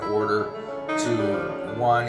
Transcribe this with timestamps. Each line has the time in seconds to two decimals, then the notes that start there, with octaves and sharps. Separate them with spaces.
0.02 E4
0.19 C#3
0.37 G#3
0.54 A3
0.68 C#4
0.88 D#4
1.05 D4
1.18 G3
1.33 F3
1.49 C#4
1.67 D4